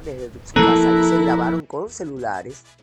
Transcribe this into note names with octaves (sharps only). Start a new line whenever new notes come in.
F3 A#3 E4 A4 A#5 F#6 A#6